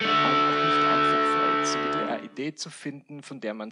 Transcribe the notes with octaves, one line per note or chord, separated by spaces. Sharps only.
A3 D4